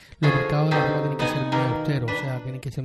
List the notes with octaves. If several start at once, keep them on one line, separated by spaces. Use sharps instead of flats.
D3 F3 F4 F#4 G#4 C#5
B2 D3 C4 D#4 F#4 G4
B3 D#4 D#5 F#5 G#5
B2 D#3 A#3 A#4
D4 B4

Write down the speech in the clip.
los mercados de la Roma tienen que ser muy austeros, o sea, tienen que ser